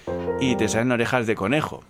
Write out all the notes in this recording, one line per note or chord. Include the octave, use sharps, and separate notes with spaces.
F2 C5
A#4
G3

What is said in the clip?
y te salen orejas de conejo.